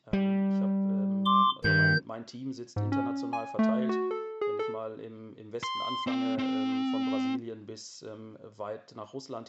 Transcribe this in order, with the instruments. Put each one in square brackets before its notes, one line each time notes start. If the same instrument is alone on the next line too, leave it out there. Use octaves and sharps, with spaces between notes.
[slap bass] G3
[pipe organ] C6 D6
[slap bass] G2 [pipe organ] D#3 G6
[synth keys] G#2
C#4
G#5
A3
F#4
A4
G#4
A4
[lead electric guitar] C6
C4
C4